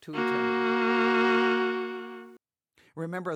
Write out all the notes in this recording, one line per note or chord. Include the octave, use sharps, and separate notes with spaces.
A#3 F#4